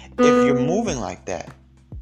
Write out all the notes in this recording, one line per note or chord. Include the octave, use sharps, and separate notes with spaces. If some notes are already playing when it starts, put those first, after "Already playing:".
B3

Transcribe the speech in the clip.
If you're moving like that,